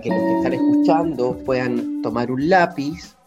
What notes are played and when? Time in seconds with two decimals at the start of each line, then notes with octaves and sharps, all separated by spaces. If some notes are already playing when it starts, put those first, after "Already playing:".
0.08 F#3 C#4 E4 A#5
0.57 D4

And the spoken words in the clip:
que los que están escuchando puedan tomar un lápiz